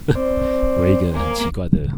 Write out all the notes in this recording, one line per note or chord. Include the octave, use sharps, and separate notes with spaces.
C4 C5 D5
A#3 G#5